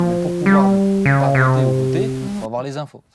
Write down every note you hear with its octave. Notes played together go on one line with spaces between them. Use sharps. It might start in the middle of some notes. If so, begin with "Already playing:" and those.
Already playing: F3
G3
C#3
C3